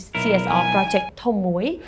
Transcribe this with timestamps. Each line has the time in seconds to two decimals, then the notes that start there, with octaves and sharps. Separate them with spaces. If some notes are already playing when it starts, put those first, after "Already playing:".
0.15 B1 E4 A#4
0.49 G#5